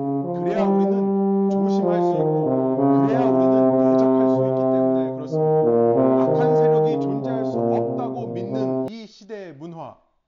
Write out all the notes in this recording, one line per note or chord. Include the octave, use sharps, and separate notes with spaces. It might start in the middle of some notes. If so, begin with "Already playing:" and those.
Already playing: C#3
F3
G3
G3
G3
F3
D#3
C3
C#3
C3
C3
C3
D#3
A#2
C3
D#3
C#3
C3
A#2
C3
A#2
C3